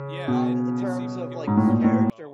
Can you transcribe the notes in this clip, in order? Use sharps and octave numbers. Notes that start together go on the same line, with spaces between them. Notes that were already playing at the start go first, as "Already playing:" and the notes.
Already playing: C#3
B2
G#2
A2
A#2
A2